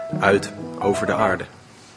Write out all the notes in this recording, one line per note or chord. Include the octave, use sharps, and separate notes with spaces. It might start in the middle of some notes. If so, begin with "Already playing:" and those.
Already playing: E5
D#3 F#3
G#2
E3 B3
B1 F#5
E5
A#2 A#3 C#4 D#5
E5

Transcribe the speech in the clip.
uit over de aarde.